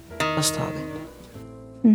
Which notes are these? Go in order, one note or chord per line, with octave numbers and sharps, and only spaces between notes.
D#3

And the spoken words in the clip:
pastāvēt. Mm